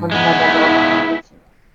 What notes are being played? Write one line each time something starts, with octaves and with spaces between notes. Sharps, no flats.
G#3 B3 E4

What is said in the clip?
konnte man dann darauf anknüpfen.